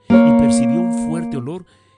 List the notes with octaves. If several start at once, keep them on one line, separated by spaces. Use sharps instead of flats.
A#3 A#4 C#5